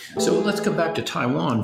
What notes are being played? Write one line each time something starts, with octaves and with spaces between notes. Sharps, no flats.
E3 A3 G4 G#4 B4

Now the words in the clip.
So let's come back to Taiwan